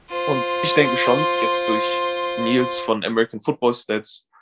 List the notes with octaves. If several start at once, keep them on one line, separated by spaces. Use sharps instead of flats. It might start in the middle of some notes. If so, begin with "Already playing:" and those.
F4 C5